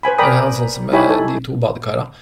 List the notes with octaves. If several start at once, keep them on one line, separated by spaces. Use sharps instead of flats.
B4 C5 G#5 B5
A#4 D5 G5 A#5 B5 D#6
D#4 E4 G4 C#5 G#5 B5
D#4 A4